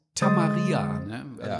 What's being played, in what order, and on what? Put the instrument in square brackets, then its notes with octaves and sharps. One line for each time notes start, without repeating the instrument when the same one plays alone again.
[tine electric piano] D3 G#3 C5 D#6 A6